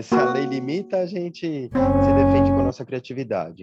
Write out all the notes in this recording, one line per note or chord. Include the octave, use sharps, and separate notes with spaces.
A#3 F#4
F#1 C4 C#4